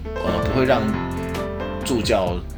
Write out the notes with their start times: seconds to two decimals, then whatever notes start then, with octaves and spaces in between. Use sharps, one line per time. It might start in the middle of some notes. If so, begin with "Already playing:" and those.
0.05 A3
0.16 C5
0.27 A2 D5
0.38 D5
0.49 C3
0.71 C3
0.94 F2
1.16 A3
1.37 G3 D5
1.60 G2 C5
1.82 D2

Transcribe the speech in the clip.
呃不会让助教